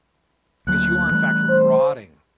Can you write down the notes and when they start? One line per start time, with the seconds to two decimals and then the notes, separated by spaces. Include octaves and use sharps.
0.67 D2 F#3 A#3 F#6
1.11 E3 G3 A3
1.49 C5